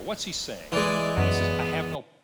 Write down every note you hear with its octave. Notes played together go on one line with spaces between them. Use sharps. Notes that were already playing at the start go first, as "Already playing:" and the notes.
E3 G#3 D5
F#2 F#3 B3